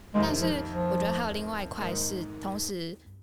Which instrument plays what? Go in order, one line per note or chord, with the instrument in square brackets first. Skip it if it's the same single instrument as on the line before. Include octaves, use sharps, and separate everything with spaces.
[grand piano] F2 C3 D#3 A#3 [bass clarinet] G#3
[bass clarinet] F3
F3
[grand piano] G#2 D#3 A#3 D#4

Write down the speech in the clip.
但是我觉得还有另外一块是，同时